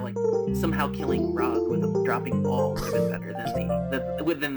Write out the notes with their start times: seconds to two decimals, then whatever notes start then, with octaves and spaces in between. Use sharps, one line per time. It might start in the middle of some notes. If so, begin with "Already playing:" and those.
Already playing: A2 G3 A4
0.16 A#4
0.24 A4
0.33 G4 A#4
0.47 D2 C3 G3
1.00 G4
1.08 E2 E3 G3 F4 A4
1.18 E4
1.24 F4
1.39 E4 G4
1.55 F4 A4
1.69 A2 E3 G3 A#4
1.83 A4
1.95 G4 A#4
2.32 G2 D3 G3 C5
2.45 A#4
2.58 A4 C5
2.93 A2 F3 A#4 D5
3.35 G5
3.45 F5
3.54 D2 C3 F3 C5 E5
3.69 D5 F5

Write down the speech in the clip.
Like somehow killing Roz with a dropping ball would have been better than the the than